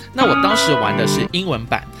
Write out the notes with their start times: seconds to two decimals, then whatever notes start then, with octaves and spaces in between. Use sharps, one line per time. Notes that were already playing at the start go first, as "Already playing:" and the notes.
0.21 C#4 D#6 F6
0.50 B4 E5 B5 F#6
0.83 D3 G3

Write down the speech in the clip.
那我当时玩的是英文版。